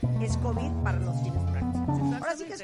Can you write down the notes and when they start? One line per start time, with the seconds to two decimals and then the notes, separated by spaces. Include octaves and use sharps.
0.02 B2 A#3
0.16 A3
0.29 E2 A3
0.43 A#3
0.56 E2
0.82 B2
1.08 C#3
1.35 F2
1.62 F2 B3
1.75 B3
1.88 C#3 D4
2.01 C#4